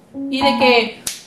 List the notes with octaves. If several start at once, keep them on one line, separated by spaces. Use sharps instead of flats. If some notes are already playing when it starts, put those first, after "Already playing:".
C#4
A#3 G#5 B5
G#5 B5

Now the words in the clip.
y de que